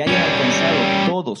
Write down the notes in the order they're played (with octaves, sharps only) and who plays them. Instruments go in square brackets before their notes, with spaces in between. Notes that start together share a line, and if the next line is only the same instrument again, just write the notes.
[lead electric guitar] G3 C#4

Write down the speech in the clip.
hayan alcanzado todos